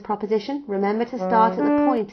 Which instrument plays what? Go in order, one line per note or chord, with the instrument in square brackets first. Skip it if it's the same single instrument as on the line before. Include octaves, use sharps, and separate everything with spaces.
[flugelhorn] F#3
D4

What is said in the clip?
proposition, remember to start at the point